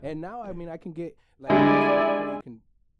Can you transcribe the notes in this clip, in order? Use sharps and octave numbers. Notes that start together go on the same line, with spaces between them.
D3 G3 G#3 E4 D5 G#5